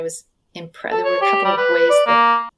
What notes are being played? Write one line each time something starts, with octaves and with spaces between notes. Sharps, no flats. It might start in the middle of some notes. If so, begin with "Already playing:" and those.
A4
C#5
G4
G3
B4
D5
A#3